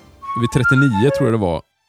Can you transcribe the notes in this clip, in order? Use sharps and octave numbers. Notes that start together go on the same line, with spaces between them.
C#6
A5
F6
A5
C#5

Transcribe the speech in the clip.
vid 39 tror jag det var,